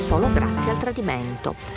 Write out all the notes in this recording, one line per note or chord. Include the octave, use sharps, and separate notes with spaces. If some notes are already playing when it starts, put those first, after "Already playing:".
Already playing: F3 G3 A3
G2
G2 A3
F2
D3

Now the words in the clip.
solo grazie al tradimento.